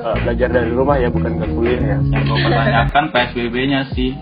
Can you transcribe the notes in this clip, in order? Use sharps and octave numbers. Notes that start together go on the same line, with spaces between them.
A#1 A#2
E2 E3
E3
D#3
E2 E3
E2 E3
E3
D#2 D#3
C#2 C#3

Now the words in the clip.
eh, belajar dari rumah ya bukan ke kuliah ya Yang gue pertanyakan PSBB-nya sih.